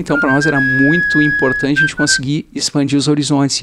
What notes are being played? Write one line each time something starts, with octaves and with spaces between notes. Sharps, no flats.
F#6
F6
G6
G6
G#6
G6
F#6
G6